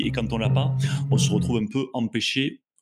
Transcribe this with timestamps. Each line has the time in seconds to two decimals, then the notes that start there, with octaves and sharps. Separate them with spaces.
0.02 C2
0.45 C3 F#3
0.83 C#3
1.11 C3 F3
1.38 E1